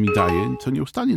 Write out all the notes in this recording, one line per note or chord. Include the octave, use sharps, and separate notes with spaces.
G#4
C#6
G#5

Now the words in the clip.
mi daje, co nieustannie